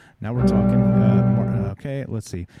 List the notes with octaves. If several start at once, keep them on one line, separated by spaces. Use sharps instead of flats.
B1 B2 G3